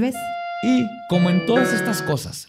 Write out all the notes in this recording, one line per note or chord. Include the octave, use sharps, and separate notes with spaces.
F5
D3 E3 C4 D5
F#3 D#4 E6 G#6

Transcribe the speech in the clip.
vez. Y como en todas estas cosas,